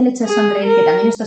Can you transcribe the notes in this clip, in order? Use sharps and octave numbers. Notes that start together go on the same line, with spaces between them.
G#4
A#4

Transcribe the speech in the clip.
el hecho de sonreír, que también esto